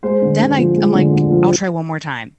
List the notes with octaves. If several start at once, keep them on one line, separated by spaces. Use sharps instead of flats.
G#3 C5
D3
D3
F3
G#3
D3
D3
F3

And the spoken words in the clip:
then I I'm like, I'll try one more time.